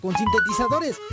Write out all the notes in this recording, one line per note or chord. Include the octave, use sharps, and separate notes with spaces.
G#5
B5
F#6
C6